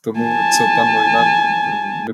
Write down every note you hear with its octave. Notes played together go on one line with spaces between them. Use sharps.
G#5 A5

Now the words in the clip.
tomu, co pan Neumann mi